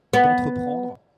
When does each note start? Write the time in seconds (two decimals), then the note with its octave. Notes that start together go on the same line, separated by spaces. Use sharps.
0.13 B3